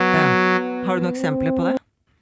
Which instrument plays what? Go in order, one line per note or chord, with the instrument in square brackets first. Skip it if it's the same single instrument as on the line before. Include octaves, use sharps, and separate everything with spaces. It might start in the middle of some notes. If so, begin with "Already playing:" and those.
Already playing: [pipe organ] F#3 [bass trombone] B3
[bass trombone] C4